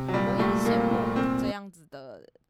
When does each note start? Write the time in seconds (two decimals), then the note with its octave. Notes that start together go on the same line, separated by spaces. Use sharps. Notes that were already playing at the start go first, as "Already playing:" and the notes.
Already playing: C3
0.08 F#3
0.14 A#2 G3
0.39 A#2 A3
0.65 A#2 A#3
0.91 A#2
1.16 A#2 C4